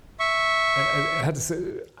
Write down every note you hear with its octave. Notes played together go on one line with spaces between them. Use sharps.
E5 C#6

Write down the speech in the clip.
er hat es äh,